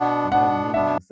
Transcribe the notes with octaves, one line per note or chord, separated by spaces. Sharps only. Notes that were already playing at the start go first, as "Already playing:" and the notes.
Already playing: B2 B3 D4 F#5
B2 B3 D4 F#5
B2 B3 D4 E5